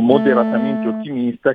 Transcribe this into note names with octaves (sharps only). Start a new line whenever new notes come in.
A3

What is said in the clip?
moderatamente ottimista